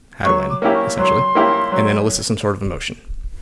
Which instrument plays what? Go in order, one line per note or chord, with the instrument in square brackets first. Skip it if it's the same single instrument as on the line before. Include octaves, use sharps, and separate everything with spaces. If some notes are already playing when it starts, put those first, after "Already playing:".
[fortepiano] F#3 [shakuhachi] C#6
[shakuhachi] D6
[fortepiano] A#3 C#4 E4 G4
[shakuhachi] C#6
[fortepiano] F#3 [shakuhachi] C6
[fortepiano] A#3 C#4 E4 G4
F#3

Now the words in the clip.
how to win, essentially, and then elicit some sort of emotion.